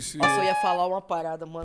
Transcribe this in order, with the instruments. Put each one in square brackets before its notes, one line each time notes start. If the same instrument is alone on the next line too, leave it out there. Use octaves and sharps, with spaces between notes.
[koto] D5 [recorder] G#5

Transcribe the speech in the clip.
Se... Nossa, eu ia falar uma parada, mano.